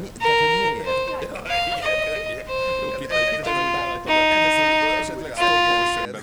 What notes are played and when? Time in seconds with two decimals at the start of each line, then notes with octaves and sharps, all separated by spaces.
0.21 A#4
0.86 C5
1.50 F5
1.82 D#5
2.47 C5
3.11 D#5
3.44 F4
4.08 D#4
5.37 F4